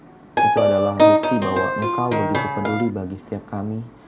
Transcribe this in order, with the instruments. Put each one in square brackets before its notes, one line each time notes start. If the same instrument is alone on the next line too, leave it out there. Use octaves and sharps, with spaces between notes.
[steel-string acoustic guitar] G#5
D5
D#4
D#4
C4
C5
F4
D#3
C#3
F5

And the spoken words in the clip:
Itu adalah bukti bahwa Engkau begitu peduli bagi setiap kami